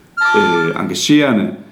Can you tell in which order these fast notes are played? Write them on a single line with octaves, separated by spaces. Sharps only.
F6 A5 D6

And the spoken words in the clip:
øh, engagerende,